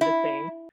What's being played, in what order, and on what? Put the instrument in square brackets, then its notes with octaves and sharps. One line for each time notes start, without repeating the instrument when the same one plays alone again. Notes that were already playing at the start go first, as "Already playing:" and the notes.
[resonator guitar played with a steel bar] E4